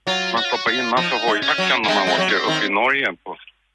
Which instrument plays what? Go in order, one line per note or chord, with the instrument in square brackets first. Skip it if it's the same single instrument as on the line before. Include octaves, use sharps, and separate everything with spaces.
[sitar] F#3 [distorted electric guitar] F4
[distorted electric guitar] F#4
F4
F#4
F4
[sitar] F3 [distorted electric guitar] D#4
[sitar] G#3
[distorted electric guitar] C#4
[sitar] F#3
[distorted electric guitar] A#3
[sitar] G#3 [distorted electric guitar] C4
[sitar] G#3
F#3
[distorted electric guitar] C#4
C4
[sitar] D#3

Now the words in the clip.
Man stoppar innanför hojjackan när man åker upp i Norge på